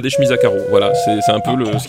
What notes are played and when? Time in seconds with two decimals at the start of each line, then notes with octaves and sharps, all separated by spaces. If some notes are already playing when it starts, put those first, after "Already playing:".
0.12 C#5
0.35 B4
0.58 B4
0.81 F5
1.05 F5